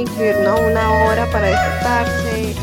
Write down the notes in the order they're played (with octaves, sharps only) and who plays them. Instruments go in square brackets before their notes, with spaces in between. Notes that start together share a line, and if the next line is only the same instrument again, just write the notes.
[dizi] D#5
E5
D#5
C#5
D#5
E5
F#5
C#5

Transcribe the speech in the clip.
incluir, ¿no? Una hora para despertarse